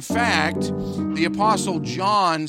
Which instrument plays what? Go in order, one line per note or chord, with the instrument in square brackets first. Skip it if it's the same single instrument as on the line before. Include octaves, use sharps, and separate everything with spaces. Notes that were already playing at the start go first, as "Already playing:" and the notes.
[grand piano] F#2 D4
D3 G3 B3
G2 D#4
D3 F#3 A#3
B2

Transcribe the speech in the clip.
fact, the Apostle John